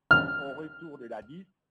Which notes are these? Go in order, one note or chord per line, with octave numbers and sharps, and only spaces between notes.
F6